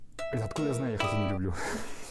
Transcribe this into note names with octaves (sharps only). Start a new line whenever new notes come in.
E5
E3 A3 A#4 B4 E5
E4 G4 D5 D#6